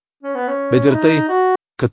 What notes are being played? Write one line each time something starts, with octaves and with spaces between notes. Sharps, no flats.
C#4
B3
C#4
E4
D#4
F#4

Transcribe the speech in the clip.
Bet ir tai, kad